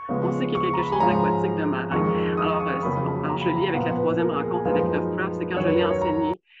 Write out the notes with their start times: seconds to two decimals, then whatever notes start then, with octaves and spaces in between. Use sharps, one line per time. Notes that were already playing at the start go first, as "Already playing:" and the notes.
Already playing: C#6
0.09 C#3 F3 G#3 B3
0.55 C#6
0.74 A#5
0.78 B5
0.92 G#5
1.00 G#2 F3 G#3 C#4 A#5
1.91 F2 D#3 G#3 C#6
2.37 D#6
2.60 C#6
2.83 F2 C#3 F#3 A#3 B5
3.29 A#5
3.41 B5
3.55 A#5
3.74 A#2 F3 B3 F#5
3.97 B4
4.20 A#4
4.31 G#4
4.43 A#4
4.54 G#5
4.65 F#2 F3 G#3 D#4 B4
5.56 F#2 D#3 F#3 C#5
5.68 B4
5.79 A#4
5.90 C#5
6.02 A#5